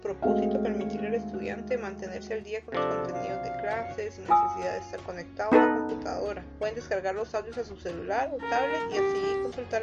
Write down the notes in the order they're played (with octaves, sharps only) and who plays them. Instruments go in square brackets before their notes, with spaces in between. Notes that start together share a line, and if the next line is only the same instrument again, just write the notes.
[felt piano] G#3 A3 C4 F#4 G#4 F5
[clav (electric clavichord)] C3 F3 D4 [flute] A4
[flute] F5
[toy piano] F4 F5 G#5 D#6 E6
[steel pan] B3 D#4 A4 B4
[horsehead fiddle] A#4
G4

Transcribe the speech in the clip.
propósito permitir al estudiante mantenerse al día con los contenidos de clases sin necesidad de estar conectado a una computadora. Pueden descargar los audios a su celular o tablet y así consultar